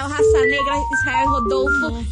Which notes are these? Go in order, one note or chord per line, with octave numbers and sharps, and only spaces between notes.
A4
B6
C#6
A#5
G6
A#5
D6
G4
F6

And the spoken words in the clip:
Deus. Raça Negra, Israel e Rodolfo.